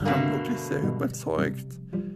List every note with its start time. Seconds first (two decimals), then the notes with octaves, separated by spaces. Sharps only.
0.05 B2 D3 A3 A#3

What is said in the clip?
haben wirklich sehr überzeugt.